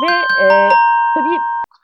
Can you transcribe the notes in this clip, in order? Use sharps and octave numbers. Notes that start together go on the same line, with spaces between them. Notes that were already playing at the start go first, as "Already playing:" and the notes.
Already playing: C6 G7
G6
G6
A#5
A#5